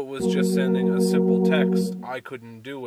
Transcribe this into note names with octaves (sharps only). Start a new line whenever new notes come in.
F#3 A#3